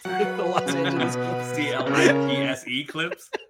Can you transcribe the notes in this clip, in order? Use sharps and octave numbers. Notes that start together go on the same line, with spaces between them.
F#3 F#4 F#5
B4
B4
C#3 C#4
B2 B3
C#3 C#4 A#4
A#4
C#5